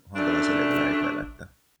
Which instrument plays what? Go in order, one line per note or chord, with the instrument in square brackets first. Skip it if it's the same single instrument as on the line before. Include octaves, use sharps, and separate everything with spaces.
[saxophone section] F#2 A3 D4